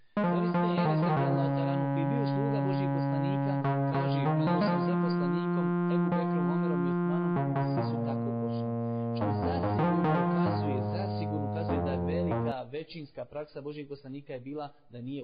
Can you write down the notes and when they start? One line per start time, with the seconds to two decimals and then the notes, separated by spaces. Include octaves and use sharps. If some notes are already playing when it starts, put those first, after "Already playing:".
0.17 G#3
0.23 F3
0.54 F3
0.77 F3
0.85 D#3
1.02 F3
1.09 D#3
1.16 C#3
3.64 C#3
3.94 C#3
4.25 D#3
4.47 F3
4.61 G#3
4.67 F3
6.12 F3
7.36 C#3
7.56 C#3
7.77 A#2
9.21 G#2
9.42 F2
9.63 G#2
9.79 D#3
9.83 F3
10.04 D#3
10.14 F3
10.46 G#2
11.69 F2
12.31 A#2